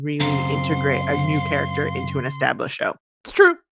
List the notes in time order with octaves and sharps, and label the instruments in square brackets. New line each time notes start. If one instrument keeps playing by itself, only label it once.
[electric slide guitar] F#2 C4 A#5 [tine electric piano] C#3 [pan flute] F5 [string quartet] C6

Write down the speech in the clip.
really integrate a new character into an established show It's true.